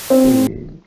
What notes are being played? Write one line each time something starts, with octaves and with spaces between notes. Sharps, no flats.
C4